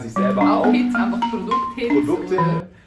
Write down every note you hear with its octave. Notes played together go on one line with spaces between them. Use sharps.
G3
D4
B3
A#3
A#5
C6
D4
E3